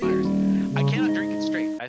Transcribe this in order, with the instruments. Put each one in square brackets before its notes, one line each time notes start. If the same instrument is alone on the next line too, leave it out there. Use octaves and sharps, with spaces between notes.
[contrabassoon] D#1 [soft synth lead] F#4
[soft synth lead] G3
[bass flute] C#3
[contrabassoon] G#2 [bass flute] D#4
[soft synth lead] D#5